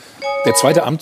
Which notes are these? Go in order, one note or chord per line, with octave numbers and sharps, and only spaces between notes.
C#5 G#5 D#6
A#4 B5